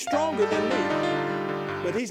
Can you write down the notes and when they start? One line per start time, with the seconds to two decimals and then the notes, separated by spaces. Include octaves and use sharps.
0.07 F5
0.13 G2 D#5 G5
0.32 G3
0.42 A4
0.51 A1 D#4 G4
0.71 G3 D4 F4
0.90 D3 D#4
1.03 F4
1.11 D3
1.16 D#4
1.30 G3
1.49 D3
1.68 G2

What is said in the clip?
stronger than me, but he's